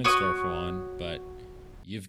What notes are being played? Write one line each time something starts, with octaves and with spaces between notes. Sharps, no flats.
F#4 C#5 C#6 D#6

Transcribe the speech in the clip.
in store for one. But you've